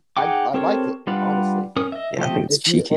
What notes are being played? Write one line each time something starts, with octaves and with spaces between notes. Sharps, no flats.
D#4 G#4 F#5 G5 D6
C4 G4 A4 A#4 C#5
G3 D4 F4 B4 F#5
C#4 A#4 D#6
D#5 E5
F3 A3 G4 D#5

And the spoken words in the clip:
I, I like it honestly. Yeah, I think it's If you- cheeky.